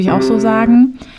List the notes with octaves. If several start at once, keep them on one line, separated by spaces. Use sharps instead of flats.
C3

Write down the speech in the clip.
ich auch so sagen.